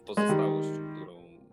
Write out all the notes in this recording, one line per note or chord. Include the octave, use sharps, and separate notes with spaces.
G#3
D#3 G3